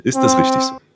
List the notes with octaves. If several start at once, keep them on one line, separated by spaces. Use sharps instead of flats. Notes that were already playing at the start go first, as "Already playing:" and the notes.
C4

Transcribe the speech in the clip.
Ist das richtig so?